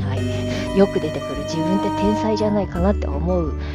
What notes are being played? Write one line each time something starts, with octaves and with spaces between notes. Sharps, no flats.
B2 D#5
D#4